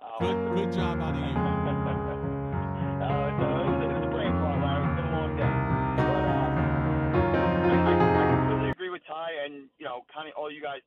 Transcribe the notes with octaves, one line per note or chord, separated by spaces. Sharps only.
F#2 A#3
F3
D#2
C#3
F2 G#3
C#3
C#2
C#3
F#2
C#3
C#2 G#3
C3 C#4 F4
D#2 C#4 F4
D#3
F2
C#3
D#2
D#3
C2
C3
C#2 D#4 F#4
C#3
D#2
D#3
F#2 C#4 F4
C4 D#4
F3
F4
F2 C4 D#4
F4 G#4
C3 F4 G#4
D#4 F#4
C2 C4 D#4